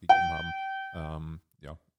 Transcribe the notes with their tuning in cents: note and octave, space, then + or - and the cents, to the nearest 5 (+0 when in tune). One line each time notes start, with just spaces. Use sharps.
G5 -25